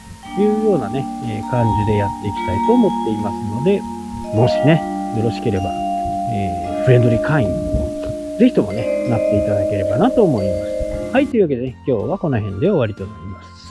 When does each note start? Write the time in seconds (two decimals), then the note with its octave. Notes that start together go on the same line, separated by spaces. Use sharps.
0.23 G3 A#3 D4 G5
1.43 A#5
1.56 G#5
1.69 A#5
2.36 G3 A#3 F4 A#5
2.54 A#5
2.64 G#5
2.90 G#5
4.24 D#5
4.37 F5
4.50 G3 D4 F4 G5
5.57 F5
6.64 G#3 D4 F4 D#5
8.70 C5
8.77 G#3 C4 D#4 D5
9.05 D#5
10.38 C5
10.92 G#3 D4 F4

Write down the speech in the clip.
というようなね、え、感じでやっていきたいと思っていますので、もしね、よろしければ、えー、フレンドリー会員、ぜひともね、なっていただければなと思います。はい、というわけでね、今日はこの辺で終わりとなります。